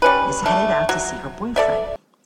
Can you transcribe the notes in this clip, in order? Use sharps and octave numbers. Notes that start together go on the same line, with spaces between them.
G3 C#4 B4
A3 D4
F#3
A4 D5 E5